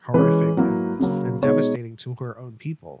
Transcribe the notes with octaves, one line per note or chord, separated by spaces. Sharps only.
E3 G#3 C#4 B4
F#3 A#3 E4
C#3 F#3 A#3
B2 G#3 D#4 C#5